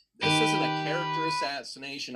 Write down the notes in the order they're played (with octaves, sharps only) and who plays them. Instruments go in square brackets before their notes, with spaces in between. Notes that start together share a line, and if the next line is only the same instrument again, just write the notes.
[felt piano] D#3 [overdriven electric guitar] G4 [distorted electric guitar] B4